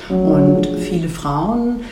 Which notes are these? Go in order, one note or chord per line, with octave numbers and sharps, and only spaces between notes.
F3 F#3 A3 C#4
F3 A3 D4 F4 G#4